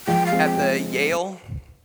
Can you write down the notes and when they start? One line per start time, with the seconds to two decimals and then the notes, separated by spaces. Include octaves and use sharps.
0.07 F3 G#3 G5
0.27 F5
0.32 G#3 C4
0.45 G5
0.57 G#3 C4